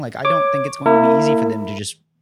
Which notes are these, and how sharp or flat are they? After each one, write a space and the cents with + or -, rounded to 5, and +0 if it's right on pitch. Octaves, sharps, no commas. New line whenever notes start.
C#5 +0 D6 +10
A#3 -20 E4 +0 A#4 -40